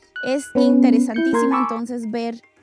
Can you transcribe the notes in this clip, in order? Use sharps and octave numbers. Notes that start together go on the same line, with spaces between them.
F#6
B3 C#4 B4
E4 G6 C#7
A#3 A#4 C6 G#6
G#5 A5 B5 C#6 D6 E6